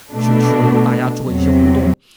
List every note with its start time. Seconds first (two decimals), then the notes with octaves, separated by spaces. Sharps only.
0.13 B2 A3 D4
1.25 E2 C3 F#3